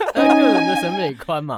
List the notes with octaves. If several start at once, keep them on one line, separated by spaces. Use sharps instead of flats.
C#4 D#4 G#5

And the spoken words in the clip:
个人的审美观嘛。